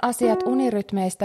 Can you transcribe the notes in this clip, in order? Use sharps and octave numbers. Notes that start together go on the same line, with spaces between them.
F#4